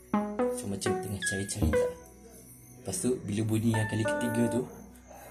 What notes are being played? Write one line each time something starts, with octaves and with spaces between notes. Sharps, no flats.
G#3
B3
F#4
G#6
D#2
B4
A5
D4